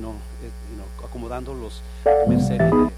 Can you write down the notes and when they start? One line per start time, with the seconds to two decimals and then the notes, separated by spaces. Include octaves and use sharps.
2.06 A4 D5 F5 F#5
2.27 G#2 C#3 F#3 A3 B3
2.41 C3 G3
2.59 C2 G#2 E3 G4 E5 A6
2.72 C#2 B3 D#4 G#4 B5 D#6